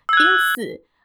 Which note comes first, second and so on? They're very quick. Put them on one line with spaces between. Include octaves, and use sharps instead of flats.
E6 G#6 F#6